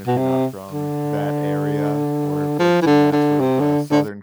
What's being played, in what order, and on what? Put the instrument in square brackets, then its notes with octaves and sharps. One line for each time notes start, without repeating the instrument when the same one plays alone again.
[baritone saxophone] B2
C3
D3
F3
E3
D3
D3
C3
D3
D3